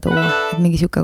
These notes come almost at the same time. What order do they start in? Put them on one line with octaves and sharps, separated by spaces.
B4 F#5 E5 A4 D4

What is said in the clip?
tuua, et mingi sihuke